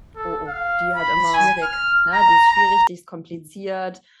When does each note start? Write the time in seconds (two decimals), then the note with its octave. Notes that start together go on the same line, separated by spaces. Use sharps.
0.16 A4
0.47 F5
0.95 B5
1.33 G#5
1.62 F6
2.13 A#5
2.48 A#5